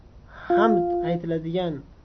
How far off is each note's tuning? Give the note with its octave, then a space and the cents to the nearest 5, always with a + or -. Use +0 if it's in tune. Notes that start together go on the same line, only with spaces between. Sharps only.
F4 +0 F5 +0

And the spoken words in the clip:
hamd aytiladigan